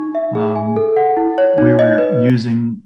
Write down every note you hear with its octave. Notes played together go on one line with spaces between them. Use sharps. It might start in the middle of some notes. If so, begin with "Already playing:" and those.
Already playing: D#4 C#6
E5
G#4
G#5
A4
F#5
E4
C#5
D#4
D#5
B4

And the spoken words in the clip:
um, we were using